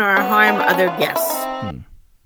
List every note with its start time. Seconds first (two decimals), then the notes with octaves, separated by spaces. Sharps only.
0.17 B3 C#4
0.47 D#4
0.60 D4
0.74 C#4
0.87 F4
1.02 F#4
1.16 E4
1.30 C4 D#4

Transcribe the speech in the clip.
or harm other guests. Hmm.